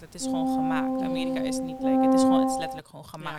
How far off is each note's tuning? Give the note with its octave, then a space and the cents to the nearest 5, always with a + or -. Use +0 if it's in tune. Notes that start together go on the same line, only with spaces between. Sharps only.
C4 -5
C4 +10